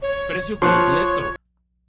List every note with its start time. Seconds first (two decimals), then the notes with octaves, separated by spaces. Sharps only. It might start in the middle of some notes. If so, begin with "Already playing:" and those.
0.02 C#5
0.62 F3 C#5 C6 C#6 F#6